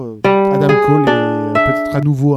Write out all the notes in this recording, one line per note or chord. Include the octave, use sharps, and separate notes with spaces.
G3
G#4
D4
E5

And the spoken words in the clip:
euh, Adam Cole est euh, peut-être à nouveau